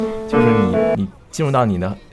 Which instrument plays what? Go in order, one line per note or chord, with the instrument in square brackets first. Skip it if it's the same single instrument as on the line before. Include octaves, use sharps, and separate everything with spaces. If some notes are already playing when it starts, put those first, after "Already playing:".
Already playing: [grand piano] A3
[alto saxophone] D3 [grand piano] A#3
[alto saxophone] E3 [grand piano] A3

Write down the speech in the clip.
就是你你进入到你的